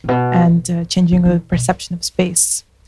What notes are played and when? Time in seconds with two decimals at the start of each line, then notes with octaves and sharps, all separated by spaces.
0.04 A2
0.08 B2
1.12 C#3
1.25 E3
1.53 B2